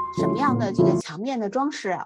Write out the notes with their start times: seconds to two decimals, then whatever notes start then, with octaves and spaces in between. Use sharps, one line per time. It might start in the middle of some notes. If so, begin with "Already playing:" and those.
Already playing: C6
0.17 F3 A3 C#4 E4
0.48 A#2
0.78 F3 A3 C#4 E4